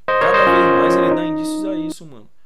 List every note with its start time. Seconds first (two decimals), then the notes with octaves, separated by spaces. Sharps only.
0.08 C5 D#5
0.21 A#4 C#5
0.34 C5 D#5
0.47 C#4 F4
1.11 D#4